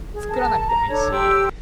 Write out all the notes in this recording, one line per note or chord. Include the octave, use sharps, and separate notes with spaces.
G#4
A#4 A5
A#5
D4 A4 C#5
G4 G5 C6 E6